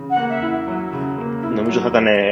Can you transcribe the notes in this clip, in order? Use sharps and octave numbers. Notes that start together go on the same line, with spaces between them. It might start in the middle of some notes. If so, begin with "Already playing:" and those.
Already playing: C#3
F#5
A#3
E5
E4
F#3
C#3
A#3
E4
F#3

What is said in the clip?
Νομίζω θα ήταν